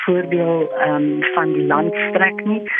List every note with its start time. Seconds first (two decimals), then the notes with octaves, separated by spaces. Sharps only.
0.17 C#3
0.59 C5
1.05 F#4
1.72 G#3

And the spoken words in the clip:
voordeel ehm um, van die land strek nie.